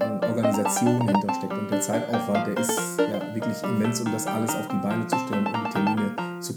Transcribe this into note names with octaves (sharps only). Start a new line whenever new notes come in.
C4 D5
F3 D5
C4 D#5
A#5
G3 A5
G5
D4 A5
A#5
D4
A#5
C4 A5
G3
D4
D4
A#3 G5
F3 F5
A#3 C5
A4
F3 A#4
D4 A#4
C5
D4
A#3 D#5
G3
A3
D#3
G3 G5
D#3 A#5
C4
F3
C4 A5
A3
A5
A#3 A#5
A5
D#3 G5
A5
A#3
F3 A#5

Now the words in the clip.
an Organisation hintersteckt. Und der Zeitaufwand, der ist ja wirklich immens, um das alles auf die Beine zu stellen, um die Termine zu